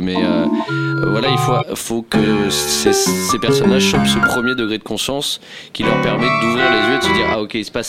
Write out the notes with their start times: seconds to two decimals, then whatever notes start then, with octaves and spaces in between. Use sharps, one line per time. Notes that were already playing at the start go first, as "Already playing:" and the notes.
0.16 A3 A#3 D4 D#4 F4
0.68 C#3 E4 F6
1.25 B2 D3 F#5 G5 C6 D#6
2.14 D2
2.86 G4
3.06 F#2
3.29 D6
3.48 C#3
3.64 G2
3.94 C#2
4.23 F6
5.80 D3 F#3 A3 C4 F#4 B4
6.18 E5 C#6 D6 E6
6.56 F4 F#4 E5 F#5 G5
7.01 E2 G3 E4 F#4